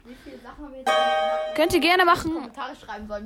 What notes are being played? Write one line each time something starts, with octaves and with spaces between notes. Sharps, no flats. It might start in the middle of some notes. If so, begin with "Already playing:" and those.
C#5 D#5 G5